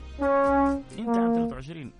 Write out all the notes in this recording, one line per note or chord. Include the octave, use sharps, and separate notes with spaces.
C#4
A#3